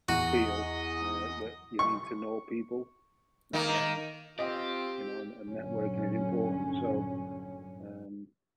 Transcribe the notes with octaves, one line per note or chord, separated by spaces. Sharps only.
E2 F#4 D#5
C#6
D#3 A#3
C4 F4 G4 D#5
G2 A#2 D3 F#3 C#4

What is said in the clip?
feel uh, that you need to know people. Um, yeah. You know, and, and, networking is important. So um,